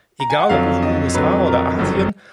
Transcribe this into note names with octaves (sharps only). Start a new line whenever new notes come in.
A#5
G#5
F#5
F2 D3 F#3 F5
D#5
F2 D3 F#3 B4
A#4
F#1 F2 D3 F#3